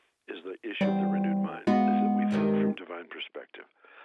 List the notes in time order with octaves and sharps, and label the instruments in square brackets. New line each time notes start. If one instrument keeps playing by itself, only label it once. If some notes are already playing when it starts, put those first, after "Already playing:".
[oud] E2 C4 D5 [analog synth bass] G3
[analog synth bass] G#3 [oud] B3 F4 F#4
[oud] G2 C3 D#3